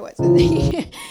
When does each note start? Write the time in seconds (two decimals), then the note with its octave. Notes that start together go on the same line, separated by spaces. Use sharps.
0.19 C#2 C#3 E3 F3
0.56 C#3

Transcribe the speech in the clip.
was. it